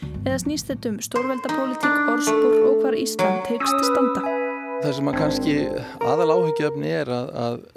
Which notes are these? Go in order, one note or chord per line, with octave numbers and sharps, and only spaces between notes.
D2
G1
F3
E2
A1
A2
C5
D#4
D4
A3
F#3
C#4 D#6 E6
B4
E5 G#5
G#1 C4 D4
A#4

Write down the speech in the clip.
eða snýst þetta um stórveldapólitík, orspor og hvar Ísland tegst standa? Það sem að kannski aðal áhyggjöfni er að, að